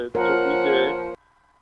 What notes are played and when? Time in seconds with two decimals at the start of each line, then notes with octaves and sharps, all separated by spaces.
0.15 F3 C#4 A#4 F#5